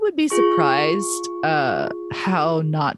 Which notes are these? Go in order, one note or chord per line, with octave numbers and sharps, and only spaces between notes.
F4 G#4 C#6